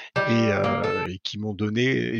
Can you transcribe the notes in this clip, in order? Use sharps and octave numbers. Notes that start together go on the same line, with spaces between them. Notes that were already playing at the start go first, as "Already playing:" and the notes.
G3
A#3
A4